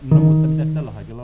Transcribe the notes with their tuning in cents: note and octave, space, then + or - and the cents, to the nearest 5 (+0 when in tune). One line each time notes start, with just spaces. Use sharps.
D#3 +15